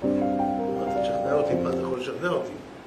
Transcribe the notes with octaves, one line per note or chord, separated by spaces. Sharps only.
G2 G3 C4 D5
F5
G5
F5
A#4
G4
F5
F5
D5
F5
C5
D5
F2 F3 C4 C5
G4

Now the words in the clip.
מה, אתה תשכנע אותי? מה, אתה יכול לשכנע אותי?